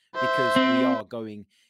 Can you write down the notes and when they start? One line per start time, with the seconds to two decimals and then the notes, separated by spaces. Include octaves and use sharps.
0.15 C5 E5
0.56 C4